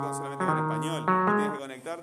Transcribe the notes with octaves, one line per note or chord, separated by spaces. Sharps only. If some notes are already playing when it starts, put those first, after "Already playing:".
Already playing: C#3
F#3
D#3
F#3
G#3